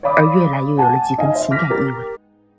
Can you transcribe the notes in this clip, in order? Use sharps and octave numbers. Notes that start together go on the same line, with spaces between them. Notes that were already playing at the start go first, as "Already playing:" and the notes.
C#5 D5 F5 B5 D6 D#6
F#5 G#5 A5
D#4 D#5 F5 G#5
C5 E5
D6 F6 A#6 B6
G4 A#4 A6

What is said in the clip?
而越来越有了几分情感意味，